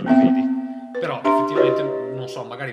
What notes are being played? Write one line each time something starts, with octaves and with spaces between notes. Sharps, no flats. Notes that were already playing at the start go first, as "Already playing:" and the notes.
B3 C4 E5 G5
B4
D4 G4 E5 A#5 C6
E4 F#4 G4 B4 C#5 D#5